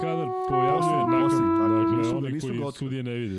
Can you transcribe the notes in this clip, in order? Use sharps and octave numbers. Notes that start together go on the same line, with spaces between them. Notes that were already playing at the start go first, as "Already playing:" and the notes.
Already playing: F#4
F#4
F4
E4